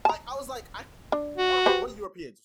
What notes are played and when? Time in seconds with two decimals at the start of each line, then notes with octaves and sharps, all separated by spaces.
0.05 A5 A#5
1.12 D4
1.37 F#4
1.66 G4 B4 C5